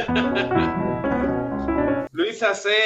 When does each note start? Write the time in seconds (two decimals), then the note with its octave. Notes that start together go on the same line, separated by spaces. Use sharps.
0.08 E2 B3
0.24 C#4
0.31 B2
0.51 F#4
0.55 E2 E4
0.80 B2
1.03 C#2 C#4
1.11 B3
1.21 C#4
1.27 B2
1.51 C#2
1.68 E4
1.75 B2 D4
1.88 C#4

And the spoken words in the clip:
Luisa C,